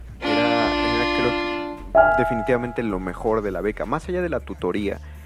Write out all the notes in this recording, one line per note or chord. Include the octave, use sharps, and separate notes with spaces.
D4 F4
E5 G#5 F6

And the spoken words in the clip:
Era, era creo que definitivamente lo mejor de la beca, más allá de la tutoría